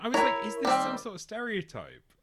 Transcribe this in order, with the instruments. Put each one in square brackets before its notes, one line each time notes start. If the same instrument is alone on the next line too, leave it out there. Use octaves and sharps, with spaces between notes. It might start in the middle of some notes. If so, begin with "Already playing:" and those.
[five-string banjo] E4 C#5 A#5 [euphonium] A#4
[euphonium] D#2 [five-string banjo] G3 C4